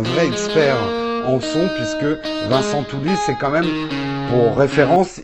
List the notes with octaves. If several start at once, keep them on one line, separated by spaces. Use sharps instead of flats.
F3
G#3
G#3
A#3
D#4
D#4
G#3
G#4
D#3
C#3
C#3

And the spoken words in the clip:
vrai expert en son, puisque Vincent Toulis, c'est quand même pour référence,